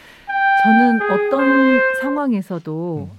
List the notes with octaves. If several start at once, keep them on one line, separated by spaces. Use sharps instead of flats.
G5
G#4
C5